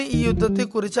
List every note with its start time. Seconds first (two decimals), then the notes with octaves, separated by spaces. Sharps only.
0.13 D#2 D#3
0.26 F3
0.30 F1
0.37 F3
0.48 G3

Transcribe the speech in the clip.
ഈ യുദ്ധത്തെക്കുറിച്ച്